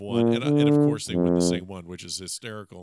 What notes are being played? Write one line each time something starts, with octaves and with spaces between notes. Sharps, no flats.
A#2
D3
F2